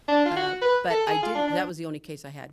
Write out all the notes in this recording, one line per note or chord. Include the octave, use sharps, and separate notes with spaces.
D4
F4
F#4
B4
A4
G#4
F4
D4
D4